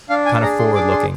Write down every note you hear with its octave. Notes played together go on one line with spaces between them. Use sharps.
D4 F5
G#5
G#4 A#5
C6
D4 D6
C6